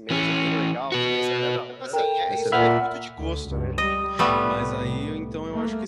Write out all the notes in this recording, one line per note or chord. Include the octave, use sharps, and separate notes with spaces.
E3 C#4
F#4 B4
A4 A#4 G5
A#2 E5 F#5 B5 F6
D2
C#2 G2
G3 D#5
C2 A2 G3 A3 B3
A3 A#3